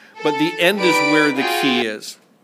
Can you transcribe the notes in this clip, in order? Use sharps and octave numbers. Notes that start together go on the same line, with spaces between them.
A4
D#4 G4 B4 D5 B5 D7
F4 F#4 G#4 G5